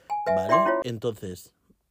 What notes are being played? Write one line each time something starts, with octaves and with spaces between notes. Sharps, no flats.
G#5
B4 E5 G#5
E4 D5 E5 G5 C6 D6
C#4 E4 F4 C#5